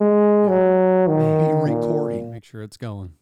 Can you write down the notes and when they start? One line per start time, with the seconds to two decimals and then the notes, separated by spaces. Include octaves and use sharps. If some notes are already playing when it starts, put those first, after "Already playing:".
Already playing: G#3
0.49 F#3
1.07 D#3
1.66 A#2